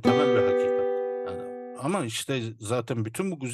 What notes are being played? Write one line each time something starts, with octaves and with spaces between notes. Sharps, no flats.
B3 G4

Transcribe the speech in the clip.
Temel bir hakikat. Yani ama işte zaten bütün bu